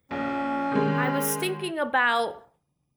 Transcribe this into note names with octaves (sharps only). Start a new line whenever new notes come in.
A#1 C#4
D#3 G3 G#3